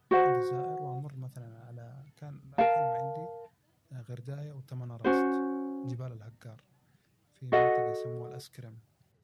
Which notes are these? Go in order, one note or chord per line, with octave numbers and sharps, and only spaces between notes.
F#4 C5 F#5
A#4 F5 A5
C#4 F#4 C5
F#4 A4 D#5 F#5